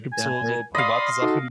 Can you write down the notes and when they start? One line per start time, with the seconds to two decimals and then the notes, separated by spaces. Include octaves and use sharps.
0.13 G#5
0.75 D5 D#5 F5 B5 C6 D#6
1.22 D#4 F#4 A4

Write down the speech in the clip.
gibt es ja, so, so private Sachen, die